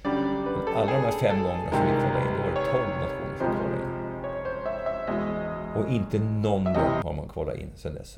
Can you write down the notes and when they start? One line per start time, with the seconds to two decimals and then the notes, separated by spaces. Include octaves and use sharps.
0.04 F#2 D3 G3 D5
0.46 B4
0.67 A4
0.88 G#4
1.30 A4
1.72 C2 C3 D#3 G#3 A#4
2.14 B4
2.56 C#5
3.40 F2 C3 F3 G#3 C5
4.24 C#5
4.45 C5
4.66 E5
4.86 E5
5.07 E2 B2 G#3 D#5
6.66 E5
6.75 E2 C3 E3 D#5